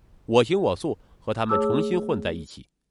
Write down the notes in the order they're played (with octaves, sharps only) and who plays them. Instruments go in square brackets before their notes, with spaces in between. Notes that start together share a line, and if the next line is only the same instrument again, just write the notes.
[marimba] A3 G#4 C#5 A5 D6 E6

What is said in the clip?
我行我素，和他们重新混在一起，